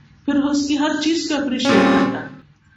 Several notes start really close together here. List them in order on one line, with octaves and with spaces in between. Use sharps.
C#4 A#2 G3 C4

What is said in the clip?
پھر اس کی ہر چیز کو اپریشیٹ کرتا ہے۔